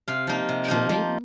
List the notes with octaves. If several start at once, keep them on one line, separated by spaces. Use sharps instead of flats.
C3 F5
F3 A#3 D#4
C3
F3 A#3 D#4
F3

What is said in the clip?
Ja. streben